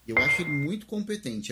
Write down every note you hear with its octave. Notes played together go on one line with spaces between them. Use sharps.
C7